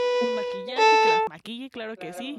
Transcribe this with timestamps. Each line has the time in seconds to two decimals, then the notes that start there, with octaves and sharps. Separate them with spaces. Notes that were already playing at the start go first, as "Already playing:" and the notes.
Already playing: B4
0.78 A4